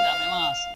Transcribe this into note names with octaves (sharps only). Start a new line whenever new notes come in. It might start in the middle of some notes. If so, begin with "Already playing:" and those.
Already playing: F5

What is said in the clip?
dame más.